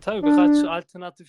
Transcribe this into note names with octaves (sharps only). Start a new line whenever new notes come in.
D4